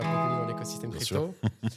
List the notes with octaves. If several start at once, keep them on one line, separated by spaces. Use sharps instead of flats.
E3 G#3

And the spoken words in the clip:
un peu connu dans l'écosystème crypto.